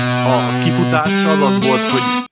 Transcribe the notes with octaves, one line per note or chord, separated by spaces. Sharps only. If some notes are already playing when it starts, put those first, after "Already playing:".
Already playing: B2
G3
A3
B3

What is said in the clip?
a kifutása az az volt, hogy